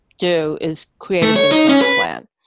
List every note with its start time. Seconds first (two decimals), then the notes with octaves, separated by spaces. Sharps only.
1.22 A3
1.36 C#5
1.52 D#4
1.69 C#4
1.81 B4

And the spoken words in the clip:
do is create a business plan.